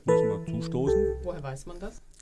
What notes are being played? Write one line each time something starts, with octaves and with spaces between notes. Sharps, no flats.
E3 A4 B4
E3
C2 G4 A4